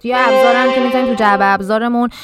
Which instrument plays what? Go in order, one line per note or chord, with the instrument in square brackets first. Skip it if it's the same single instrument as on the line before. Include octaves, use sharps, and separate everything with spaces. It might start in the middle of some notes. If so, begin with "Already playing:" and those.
[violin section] C4 G4 C5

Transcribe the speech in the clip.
یا ابزارن که می‌ذاریم تو جعبه ابزارمون